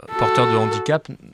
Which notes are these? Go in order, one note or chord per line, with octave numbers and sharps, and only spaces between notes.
F#4 A4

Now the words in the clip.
porteur de handicap,